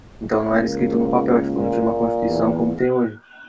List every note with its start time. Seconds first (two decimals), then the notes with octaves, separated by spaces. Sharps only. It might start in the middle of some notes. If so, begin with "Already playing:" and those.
0.51 C#2 A#3
1.54 A#2
2.27 E2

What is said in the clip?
Então não era escrito no papel, tipo, não tinha uma constituição como tem hoje.